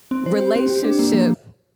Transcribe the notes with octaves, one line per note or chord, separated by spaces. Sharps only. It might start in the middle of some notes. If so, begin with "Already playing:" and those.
C4
C5
G4
C4
G4
D4
A#3
F3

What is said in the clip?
relationship